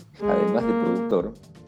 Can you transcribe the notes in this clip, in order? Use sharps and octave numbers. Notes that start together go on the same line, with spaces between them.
G#3
A#3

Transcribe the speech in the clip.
además de productor,